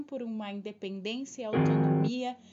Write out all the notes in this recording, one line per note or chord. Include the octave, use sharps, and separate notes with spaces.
D#3 F3 C4 F#4 G#4 A#4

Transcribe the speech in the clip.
por uma independência autonomia